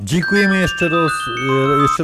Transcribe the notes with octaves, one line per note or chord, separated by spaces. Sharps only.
G6
A6
D6
F7
E7
D#6
F#6
G7
C#7
C6
E6
D#6